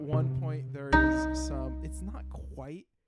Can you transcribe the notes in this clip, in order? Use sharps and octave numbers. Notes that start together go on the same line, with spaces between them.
C3
C2 D#4